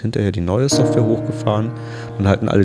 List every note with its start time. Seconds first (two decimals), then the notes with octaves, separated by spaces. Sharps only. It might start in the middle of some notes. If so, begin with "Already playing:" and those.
0.71 A#2 D3 A#3 D#4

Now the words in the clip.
hinterher die neue Software hochgefahren. Dann halten alle